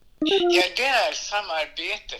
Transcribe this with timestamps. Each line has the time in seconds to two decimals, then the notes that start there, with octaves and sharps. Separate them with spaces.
0.22 D#4
0.31 G4
0.40 F4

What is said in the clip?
Ja, det är samarbete.